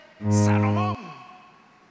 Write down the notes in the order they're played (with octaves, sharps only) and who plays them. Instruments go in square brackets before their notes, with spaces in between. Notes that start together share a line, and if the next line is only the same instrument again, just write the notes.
[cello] G#2